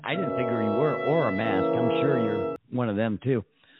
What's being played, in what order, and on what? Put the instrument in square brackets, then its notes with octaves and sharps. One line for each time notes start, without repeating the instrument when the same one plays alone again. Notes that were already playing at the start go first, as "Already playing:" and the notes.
[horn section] B2 A#3 C#4 E5
C#3 E3 A#3 C#4
E5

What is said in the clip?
I didn't figure you were, or a mask. I'm sure you're one of them too.